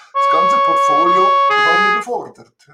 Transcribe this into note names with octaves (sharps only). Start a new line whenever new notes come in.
C#5
C#5
G#4